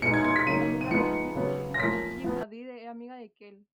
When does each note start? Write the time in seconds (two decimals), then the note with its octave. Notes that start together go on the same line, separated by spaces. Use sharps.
0.02 B2 G#3 D#4 C#7
0.14 G#6
0.24 G#6
0.36 B6
0.46 C#3 F#3 A#3 D#4 D#7
0.81 D#7
0.91 F3 G#3 B3 D#4 C#7
1.35 C#3 F#3 B3
1.74 A#6
1.79 F3 A#3 C#4 B6
2.24 F3 B3